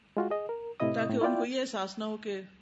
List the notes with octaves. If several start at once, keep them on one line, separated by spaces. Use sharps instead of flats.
G#3 F4 F#4
G#4 D#5
A#4
A2 C3 E4 D#5 D#6
A2
E4 F4 D5 G5